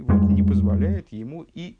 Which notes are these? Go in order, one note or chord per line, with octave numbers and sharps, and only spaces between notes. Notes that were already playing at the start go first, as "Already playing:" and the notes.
F2 G3 G#3